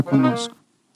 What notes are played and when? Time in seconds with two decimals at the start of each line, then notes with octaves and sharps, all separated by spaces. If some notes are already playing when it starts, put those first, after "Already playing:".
0.06 F3
0.11 G#3
0.17 D#3
0.23 D#4
0.29 A#3